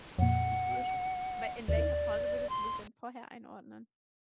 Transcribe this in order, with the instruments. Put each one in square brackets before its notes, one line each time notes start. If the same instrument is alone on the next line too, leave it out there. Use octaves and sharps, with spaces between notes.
[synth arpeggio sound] F2 A#2 [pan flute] F#5
[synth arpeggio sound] D#2 [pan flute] D5
[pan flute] C6